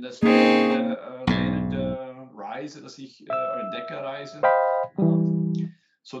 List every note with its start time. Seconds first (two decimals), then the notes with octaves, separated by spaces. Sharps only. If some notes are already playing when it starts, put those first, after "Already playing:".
0.23 A#3 C4 C#4 D#4 G#4
1.27 B1 G#2
3.30 E5 E6
4.43 C5 D#5 F5 G5 B5
4.98 E3 G3